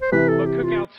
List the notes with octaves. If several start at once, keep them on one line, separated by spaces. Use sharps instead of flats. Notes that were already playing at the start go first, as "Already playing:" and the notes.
C5
C3 E3 B4
A4
G4
F4